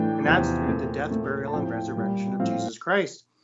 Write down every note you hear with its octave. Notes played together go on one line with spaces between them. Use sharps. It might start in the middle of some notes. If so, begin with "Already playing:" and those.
Already playing: A2 E3 A3 D4 G5
E2 C3 F3 C4
A#2 A3 C4
A#2 A3 C4
A5
A2 F3 C4 G5
A#2 G3 A#3
A2 F3 C4 F5